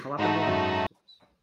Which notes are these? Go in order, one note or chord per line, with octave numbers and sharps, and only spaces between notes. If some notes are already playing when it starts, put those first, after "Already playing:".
G#2 A3 D#4 F#4
F#2